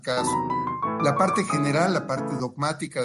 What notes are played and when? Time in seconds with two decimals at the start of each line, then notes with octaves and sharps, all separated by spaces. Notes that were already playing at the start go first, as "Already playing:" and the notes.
0.17 E2 C3 D#3 F#3 A5
0.27 B5
0.33 A#5
0.50 B5
0.67 C6
0.82 A2 E3 A3 C#6
1.00 D6
1.16 C#6
1.28 D6
1.33 C#6
1.49 D#3 G#3 C#4 E4 D#6
2.16 C#3 E3 A3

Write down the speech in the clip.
caso. La parte general, la parte dogmática